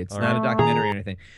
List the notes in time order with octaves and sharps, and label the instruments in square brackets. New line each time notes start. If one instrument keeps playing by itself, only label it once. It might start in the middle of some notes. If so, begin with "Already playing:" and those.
[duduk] A3
[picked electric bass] A#2 D#3 A#3 [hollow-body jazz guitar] G#4 [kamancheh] A#5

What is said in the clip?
It's All not a documentary or anything.